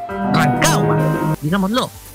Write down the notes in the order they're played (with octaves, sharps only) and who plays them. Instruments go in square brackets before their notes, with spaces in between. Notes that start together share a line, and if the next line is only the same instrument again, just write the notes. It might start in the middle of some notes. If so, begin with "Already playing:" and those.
Already playing: [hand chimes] F5
[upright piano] G3
B2
B3
D#3
G#3
D#3
C4
D#3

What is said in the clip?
Rancagua digámoslo.